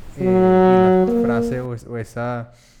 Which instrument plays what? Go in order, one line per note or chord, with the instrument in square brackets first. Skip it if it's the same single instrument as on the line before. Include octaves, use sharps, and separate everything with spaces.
[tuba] F#3
A#3